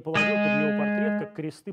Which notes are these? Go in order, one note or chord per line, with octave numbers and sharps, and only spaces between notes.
G#3 G#4 D#5